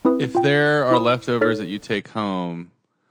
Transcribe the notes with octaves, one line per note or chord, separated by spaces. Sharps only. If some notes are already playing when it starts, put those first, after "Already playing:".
C4 E4 B4 D#6
F4 G5
E4 C5 B5 D#6
D#4 A4 C#5 F6 A6 B6